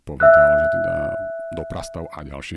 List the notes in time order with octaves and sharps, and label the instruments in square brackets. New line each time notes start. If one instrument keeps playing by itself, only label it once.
[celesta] E5 E6 F#6